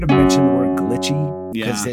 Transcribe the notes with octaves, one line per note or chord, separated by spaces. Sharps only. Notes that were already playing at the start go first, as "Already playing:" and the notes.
F#2 C#4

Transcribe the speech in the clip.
have mentioned the word glitchy because Yeah.